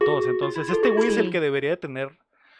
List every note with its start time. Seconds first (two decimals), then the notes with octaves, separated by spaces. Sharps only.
0.01 F#4 G#4
0.43 F4
0.56 E4
0.69 F4 A4
0.83 F#4 G#4
0.97 E4
1.11 E4